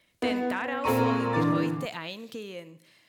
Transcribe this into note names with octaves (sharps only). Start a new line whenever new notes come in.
B3
A#2 C4 A4 A#5 C#6 D#7
D3 E3 D6 A6